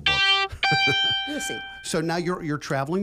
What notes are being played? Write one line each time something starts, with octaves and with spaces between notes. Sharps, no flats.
G4
G5